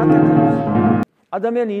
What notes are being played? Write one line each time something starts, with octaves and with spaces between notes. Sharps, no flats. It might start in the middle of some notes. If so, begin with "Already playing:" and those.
Already playing: D#3 F3
C#3
A#2
C#3
G#2
A#2
A#2